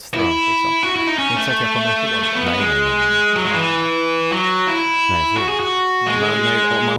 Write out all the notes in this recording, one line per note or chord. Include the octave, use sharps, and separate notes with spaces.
E4
F#4
E4
D#4
C#4
A3
A3
B3
B3
G#3
F#3
G#3
E3
F#3
E4
F#4
G#4
F#4
G#3